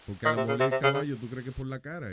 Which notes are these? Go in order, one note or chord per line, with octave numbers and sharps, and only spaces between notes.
D#3
C3
C#3
C3
C3
C#3
C#3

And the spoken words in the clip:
Porque a lo mejor es caballo, tú crees que es por la cara.